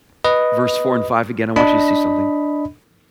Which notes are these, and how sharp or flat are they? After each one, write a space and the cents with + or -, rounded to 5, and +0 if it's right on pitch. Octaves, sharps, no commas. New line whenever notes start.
B4 +0 D#5 +0
D4 +0 D#5 +10 B5 +0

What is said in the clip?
verse 4 and 5 again. I want you to see something.